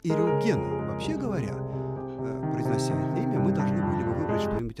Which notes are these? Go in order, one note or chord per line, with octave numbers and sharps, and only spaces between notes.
G#3 A#4
G#4
A#4
C#3
F2
G#4
G#3
C2
C3
C3
C3
C3 G4
C3
D#3
C3
D#3
D#3
G2
G2
F2
F2
G#3